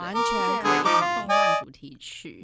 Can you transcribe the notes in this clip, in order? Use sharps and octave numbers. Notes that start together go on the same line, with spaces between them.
A#4 D6
D3 B3 G#4
F3 D#4 D6
F4
D5 D#5 G#5